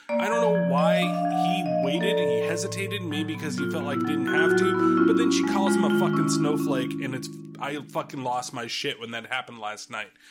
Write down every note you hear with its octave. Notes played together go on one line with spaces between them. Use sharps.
A#3 D5
F3
F3
F3 D#5
F5
D4
F5
F3
F#5
F3 F5
D#5
F3
D5
A#3
A4
A2
A2
A2
A2
F#3
B3
A2 F4
B3
E4
F#3
A2 F#4
F#4
F4
F#3
E4
B3
E4
C#4 F4
C#4
G#3
G#3 F4
D#3 F4
C#4 E4
C#4
C#4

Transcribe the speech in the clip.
I don't know why he waited. He hesitated, maybe because he felt like he didn't have to, but then she calls him a fucking snowflake and it's, I fucking lost my shit when that happened last night.